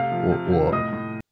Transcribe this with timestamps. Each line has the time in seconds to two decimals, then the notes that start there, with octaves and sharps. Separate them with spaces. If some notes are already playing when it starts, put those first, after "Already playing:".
Already playing: C3 A3 F5 F6
0.12 F3
0.32 C3
0.52 C3
0.72 A2 D#5 D#6
0.93 A2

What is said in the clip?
我我